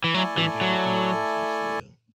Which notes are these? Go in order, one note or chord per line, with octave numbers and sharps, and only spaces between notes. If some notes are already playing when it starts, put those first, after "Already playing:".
E3
F#3 A3 E4 A4 D5 G#5
E3
F#3